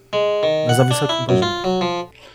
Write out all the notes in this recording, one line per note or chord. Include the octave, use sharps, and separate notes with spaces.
G#3
D#3
F#5
D4
E4
F#2
F4
F#3
F3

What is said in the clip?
na za wysokim poziomie.